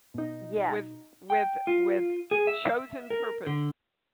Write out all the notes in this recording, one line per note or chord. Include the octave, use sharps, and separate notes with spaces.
B2 D#4
G5
F4
G#4
E5
A#4
D3